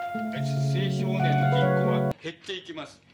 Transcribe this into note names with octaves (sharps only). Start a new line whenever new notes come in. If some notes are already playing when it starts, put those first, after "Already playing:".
Already playing: F5
A3
C#3
C#3
F#3
A3
C#3 F#5
C#3 F5
B4
F#3 C#5
A3